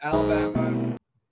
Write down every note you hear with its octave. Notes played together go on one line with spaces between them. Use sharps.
B1 G#2
C2 B2 A3 B3